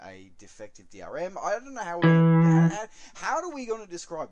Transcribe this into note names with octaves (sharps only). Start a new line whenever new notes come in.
E3